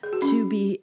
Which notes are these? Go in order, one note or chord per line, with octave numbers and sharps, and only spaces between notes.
G#4
F#4
C#4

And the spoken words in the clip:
to be